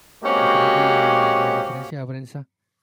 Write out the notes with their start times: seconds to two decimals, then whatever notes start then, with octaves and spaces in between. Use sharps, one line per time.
0.24 G#3 A#3 C4 C#4 F#4 G4